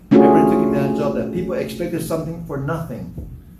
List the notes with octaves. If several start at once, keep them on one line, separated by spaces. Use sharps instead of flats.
A3 C#4 D4 F4 F#4 G#4